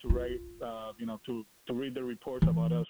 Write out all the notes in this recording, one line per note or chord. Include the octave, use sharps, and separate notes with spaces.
F4
E3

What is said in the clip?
to write, uh, you know, to to read the reports about us